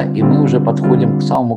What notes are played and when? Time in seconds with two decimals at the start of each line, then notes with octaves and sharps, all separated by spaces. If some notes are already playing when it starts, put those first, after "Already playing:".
Already playing: D3 G3 C4 F4
0.22 D3 G3 C4 F4
0.84 D3 G3 C4 F4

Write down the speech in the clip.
и мы уже подходим к самому